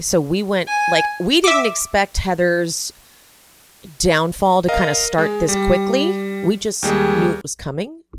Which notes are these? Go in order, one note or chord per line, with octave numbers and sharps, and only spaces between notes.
G#5
E5 D6
A#4 D#5 F5
G#3
G3
D#2 G3 G#3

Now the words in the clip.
So we went like we didn't expect Heather's downfall to kind of start this quickly. We just knew it was coming